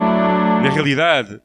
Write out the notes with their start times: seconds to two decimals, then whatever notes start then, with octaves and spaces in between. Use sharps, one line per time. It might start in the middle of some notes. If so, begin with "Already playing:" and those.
Already playing: F#3 A3 D4 E4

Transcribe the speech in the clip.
Na realidade,